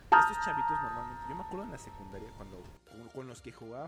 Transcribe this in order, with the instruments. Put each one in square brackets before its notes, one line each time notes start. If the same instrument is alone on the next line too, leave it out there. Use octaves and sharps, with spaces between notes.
[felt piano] A5 A#5 D#6 F6 G6